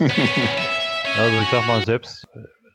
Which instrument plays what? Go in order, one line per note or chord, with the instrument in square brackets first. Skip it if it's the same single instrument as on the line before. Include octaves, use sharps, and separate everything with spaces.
[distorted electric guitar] B3 C#4
E5
C#5 G#5
F#4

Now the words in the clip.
also, ich sag mal, selbst, äh,